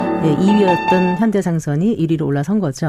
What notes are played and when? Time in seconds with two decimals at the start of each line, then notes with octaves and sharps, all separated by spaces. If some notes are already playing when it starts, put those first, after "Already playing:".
Already playing: A2 F#3 B3 D4 A5
0.48 A5
0.68 A5
0.88 A5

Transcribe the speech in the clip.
예, 2위였던 현대상선이 1위로 올라선 거죠.